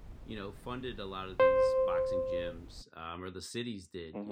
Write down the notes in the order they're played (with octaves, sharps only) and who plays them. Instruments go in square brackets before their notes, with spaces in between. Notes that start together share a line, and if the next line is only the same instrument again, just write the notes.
[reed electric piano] C5